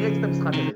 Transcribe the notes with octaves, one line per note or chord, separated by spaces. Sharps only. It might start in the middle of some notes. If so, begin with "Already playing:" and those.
Already playing: C#3 F3
C3 D#3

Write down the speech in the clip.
ראיתי את המשחק הזה,